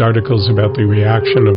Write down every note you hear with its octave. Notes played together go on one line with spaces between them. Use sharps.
C2 C#5
A#2 G3 C4
G#4
C2 A#4
A#2 G3 C4
G#4
C2 G4
A#2